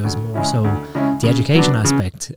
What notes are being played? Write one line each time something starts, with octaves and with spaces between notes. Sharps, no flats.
D2
C#3 G#3 C#4 E4
D2
C#3 G#3 C#4 E4
C#3
F#3 B3 D4
C#3